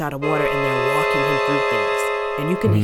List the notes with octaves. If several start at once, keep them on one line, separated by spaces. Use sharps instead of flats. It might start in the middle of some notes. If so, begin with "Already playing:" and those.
G#4 C5 C#5 D#5 E5 A5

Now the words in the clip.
out of water and they're walking him through things. And you can Mhm.